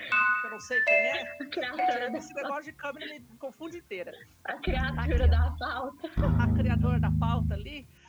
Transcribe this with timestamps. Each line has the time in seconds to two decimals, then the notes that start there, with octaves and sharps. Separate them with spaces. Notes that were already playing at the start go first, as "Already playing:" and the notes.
0.12 C6 D#6 F#6 C#7 E7
0.72 A6
0.87 D5 E5 C7 E7
1.79 F#5
4.67 D#2
5.13 D#2
6.17 G#1 D#2